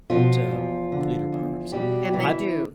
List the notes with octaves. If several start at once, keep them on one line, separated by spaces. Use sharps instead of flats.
B2 F3 F4
E2
D3
E2
B2 G3 G4
E2 E3 E4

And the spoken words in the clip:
to leader programs. And they I- do.